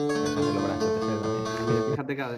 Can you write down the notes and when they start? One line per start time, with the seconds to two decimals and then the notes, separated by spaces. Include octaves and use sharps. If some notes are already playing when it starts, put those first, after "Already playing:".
Already playing: D3
0.09 C#5
0.15 A3
0.26 B4
0.37 D3
0.42 F4
0.58 A2
0.80 A3
1.02 A2
1.23 A2
1.45 A3
1.67 A2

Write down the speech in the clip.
Podéis hacerlo para HTC también. Mira, fíjate que